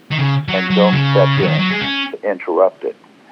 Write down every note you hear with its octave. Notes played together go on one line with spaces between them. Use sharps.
D#3
C#3
F#3
F#3
C#3
D#3
F#3
D#3
F#3
G#3
C#4